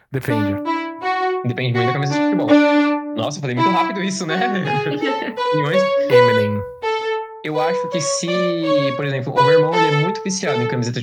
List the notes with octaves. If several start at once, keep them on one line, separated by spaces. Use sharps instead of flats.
D4
E4
F#4
F#4
D4
D4
E4
F#4
G#4
A4
B4
C#5
B4
A4
B4
C#5
D5
C#5
B4
A4
A4